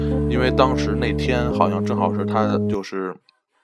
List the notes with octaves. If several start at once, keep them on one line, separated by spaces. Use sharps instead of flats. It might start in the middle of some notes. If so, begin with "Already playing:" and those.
Already playing: D2 D3 A3
C4
C4
E4
D4
G#2 G#3 C4
B3
C4